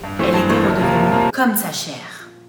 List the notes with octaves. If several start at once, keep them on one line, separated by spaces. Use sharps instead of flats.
G2
E3 A3 C4
G2
E3 A3 C4
F#1
F2 C3 F3 A#3
F#1
C3 F3 A#3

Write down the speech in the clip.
elle était redevenue comme sa chair.